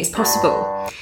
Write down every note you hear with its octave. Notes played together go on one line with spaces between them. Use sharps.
G2 F#4